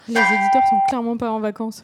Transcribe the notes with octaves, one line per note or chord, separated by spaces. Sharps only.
F5 G5 B5 G6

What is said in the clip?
Les éditeurs sont clairement pas en vacances.